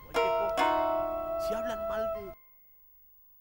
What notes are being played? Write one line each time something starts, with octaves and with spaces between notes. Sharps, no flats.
F4 A#4 E5
D#4 F4 F#4